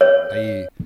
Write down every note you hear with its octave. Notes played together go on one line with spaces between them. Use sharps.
C#5